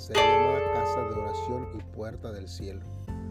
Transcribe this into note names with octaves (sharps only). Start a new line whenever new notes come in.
G#4 A4 D5